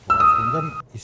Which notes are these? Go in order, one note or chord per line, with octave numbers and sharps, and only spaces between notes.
E6
D#6